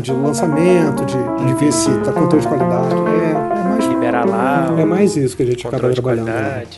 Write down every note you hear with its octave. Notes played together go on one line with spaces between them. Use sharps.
A#3
A#3
A#3
C#4
A#3
G3
C#4
C#4
E4
E4
E4
E4
G#3
G#3
F3
A#2
F4
F3
A3
F3
A3
A3
F4
F4
C4
E4
C4
A3
G3
C4
E3
E3
G#3
G#3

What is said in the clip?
De lançamento, de, de ver se está controle de qualidade. É, é mais. Liberar lá. É mais isso que a gente acaba trabalhando.